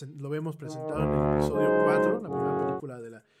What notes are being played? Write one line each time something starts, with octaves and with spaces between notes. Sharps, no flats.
D#3
D2
C#2 F#3 G#3 D#4 G#4 C5
F#2 A2 C#3 C#4 F#4 G#4